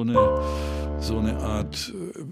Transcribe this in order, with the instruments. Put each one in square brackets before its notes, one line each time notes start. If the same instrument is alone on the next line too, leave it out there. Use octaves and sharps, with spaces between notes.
[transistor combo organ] D2 [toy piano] C5 B5 C6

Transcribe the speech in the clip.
eine so eine Art, äh,